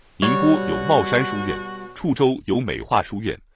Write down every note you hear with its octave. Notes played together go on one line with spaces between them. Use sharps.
B2 G3 F#4 C#5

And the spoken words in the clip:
宁波有茂山书院，处州有美化书院，